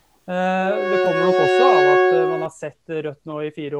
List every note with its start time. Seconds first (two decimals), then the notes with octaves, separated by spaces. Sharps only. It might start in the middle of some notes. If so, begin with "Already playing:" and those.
0.62 F#4 C#5